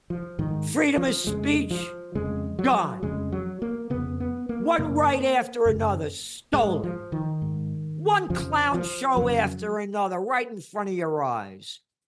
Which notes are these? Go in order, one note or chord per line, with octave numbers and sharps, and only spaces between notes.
F3
G#2 D#3
F3
F2 C#3 G#3
F3
F2 C#3 G#3
F#3
F2 C#3 G#3
F#3
A#3
F2 C#3 B3
B3
A#3
F#2 C#3 A#3
F#2 C#3
G#2 G#3
F3
D#3
G#2
F2 C#3 F3
F3
F2 F#3
C#3